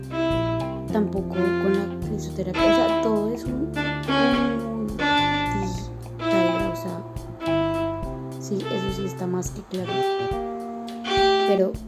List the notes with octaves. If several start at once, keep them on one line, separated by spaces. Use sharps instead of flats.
E4
F4
E4
D4
C#4
D4
E4
E4
A4
G4
G4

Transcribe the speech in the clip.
Tampoco con la fisioterapia. O sea, todo es un, un tarea. O sea, sí, eso sí está más que claro. Pero